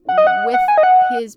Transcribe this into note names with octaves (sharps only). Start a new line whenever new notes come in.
F#5
D#5
F#5
F#5
G#5
D#5
F#5